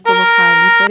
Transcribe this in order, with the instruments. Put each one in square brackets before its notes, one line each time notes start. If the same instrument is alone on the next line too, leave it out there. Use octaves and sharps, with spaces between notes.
[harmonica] A#4